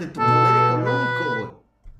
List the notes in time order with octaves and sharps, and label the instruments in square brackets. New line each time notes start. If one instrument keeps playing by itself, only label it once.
[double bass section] B2 [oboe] A4
[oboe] B4